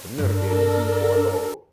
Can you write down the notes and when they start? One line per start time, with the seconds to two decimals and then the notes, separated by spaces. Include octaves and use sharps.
0.18 G2 D4 A4 A#4